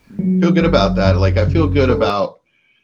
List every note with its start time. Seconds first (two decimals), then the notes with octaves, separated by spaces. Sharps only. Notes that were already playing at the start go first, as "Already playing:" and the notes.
0.19 F#3
0.61 G1
1.05 F#2
1.47 C#3
1.90 A4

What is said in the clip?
Mhm. feel good about that. Like, I feel good about